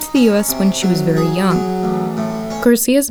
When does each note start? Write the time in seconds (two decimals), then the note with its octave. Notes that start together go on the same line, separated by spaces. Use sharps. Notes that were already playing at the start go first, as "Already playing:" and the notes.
Already playing: D#4
0.15 C#4
0.49 C3
0.82 F#3
1.17 G#4
1.50 F#3
1.83 A1
2.17 A2
2.50 C#4